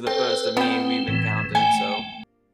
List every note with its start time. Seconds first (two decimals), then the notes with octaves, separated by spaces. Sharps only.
0.07 C4 A4 B4 C5
0.57 B3 C4 G5
1.08 A2 E3
1.55 A3 G5 G#5